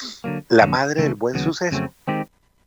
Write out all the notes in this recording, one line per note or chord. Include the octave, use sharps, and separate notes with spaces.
D3 F#3 A#3
F2 D3 F#3
C#2 C#3 E3 A3
D#2 C#3 F#3 B3
F2 C#3 F#3 A3 C4
D#3 G#3 C4 D#4 G4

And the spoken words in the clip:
la Madre del Buen Suceso.